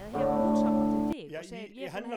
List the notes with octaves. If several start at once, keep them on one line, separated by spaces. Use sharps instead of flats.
A2 D3 D5